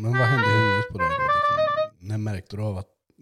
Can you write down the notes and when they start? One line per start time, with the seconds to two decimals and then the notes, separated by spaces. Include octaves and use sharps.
0.14 G4
0.37 A#4
0.42 B4
0.99 C5
1.09 C#5
1.19 C5
1.28 D5
1.43 D5
1.57 D#5
1.67 D5
1.76 D#5